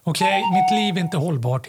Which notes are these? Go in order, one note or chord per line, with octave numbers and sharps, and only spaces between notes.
A5
G5
A#5
F#5